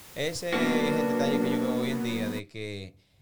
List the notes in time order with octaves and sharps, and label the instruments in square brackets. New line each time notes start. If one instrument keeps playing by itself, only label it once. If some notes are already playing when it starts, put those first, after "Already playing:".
[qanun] B2 A5 [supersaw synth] F#3 B3 [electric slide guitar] A#3 F#4 [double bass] D4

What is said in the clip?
ese es el detalle que yo veo hoy en día de que